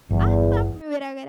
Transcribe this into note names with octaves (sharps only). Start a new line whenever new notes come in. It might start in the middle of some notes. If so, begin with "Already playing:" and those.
G1 E2